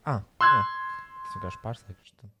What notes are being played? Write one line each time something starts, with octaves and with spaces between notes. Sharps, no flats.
C6 E6 F#6 G#6